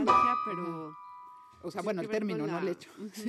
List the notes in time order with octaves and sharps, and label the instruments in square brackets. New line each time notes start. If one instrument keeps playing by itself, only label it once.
[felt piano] B5 D6 D#6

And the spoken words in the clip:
nostalgia, pero... o sea, bueno, el término, con no el la- hecho.